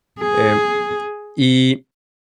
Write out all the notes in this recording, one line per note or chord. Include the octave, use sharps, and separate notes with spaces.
G#4